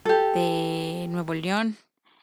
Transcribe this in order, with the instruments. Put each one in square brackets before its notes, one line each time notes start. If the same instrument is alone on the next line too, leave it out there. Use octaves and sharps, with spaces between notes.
[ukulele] G4 A4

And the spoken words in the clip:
de Nuevo León